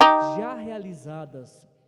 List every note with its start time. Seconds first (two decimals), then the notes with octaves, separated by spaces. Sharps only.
0.01 D#4 G4